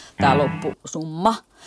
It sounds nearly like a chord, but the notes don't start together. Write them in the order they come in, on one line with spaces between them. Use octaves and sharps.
G2 E3 D3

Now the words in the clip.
tämä loppusumma.